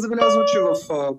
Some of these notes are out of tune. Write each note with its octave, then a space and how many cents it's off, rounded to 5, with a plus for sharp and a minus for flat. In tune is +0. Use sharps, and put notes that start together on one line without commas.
D5 -45